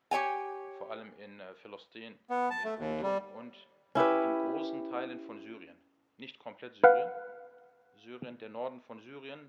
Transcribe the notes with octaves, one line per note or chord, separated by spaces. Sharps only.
G4 C#5 G5 G#5
B3
A5
A3
D#2
G3
C#4 E4 G4 B4
B4 F5 F#5